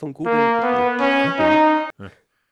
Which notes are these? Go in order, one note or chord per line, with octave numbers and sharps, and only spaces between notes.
A#3
B3
C#4
D#4